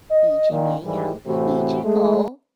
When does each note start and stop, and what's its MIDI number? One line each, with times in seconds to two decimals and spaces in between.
0.11 0.48 75
0.51 0.75 46
0.51 0.75 51
0.85 1.11 44
0.85 1.11 51
0.85 1.11 52
0.85 1.11 55
1.27 1.80 45
1.27 1.80 48
1.27 1.80 52
1.27 1.80 57
1.27 1.80 60
1.27 1.80 66
1.84 2.24 56
1.84 2.24 57